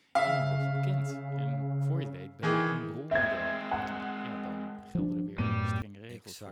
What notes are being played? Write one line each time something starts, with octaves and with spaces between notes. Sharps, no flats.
C#3 E5 F5
D#3 E3 G#4
G#3 C4 E5 G#6
F#5
F3 D4
F#2 A2 G3 B3 D#7